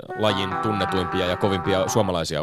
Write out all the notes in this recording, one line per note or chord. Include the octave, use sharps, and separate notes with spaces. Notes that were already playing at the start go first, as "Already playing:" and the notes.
F#4
C3
E3 G4
G3
F#3
E3 G4
G3
F#3
E3
D#3
B2